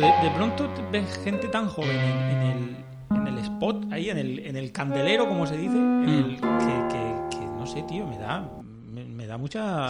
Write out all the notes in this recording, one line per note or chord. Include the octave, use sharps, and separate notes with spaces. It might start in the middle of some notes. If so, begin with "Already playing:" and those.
F#2 C5 G#5
C5
C3
G#3
C#4
B3
D#2 F4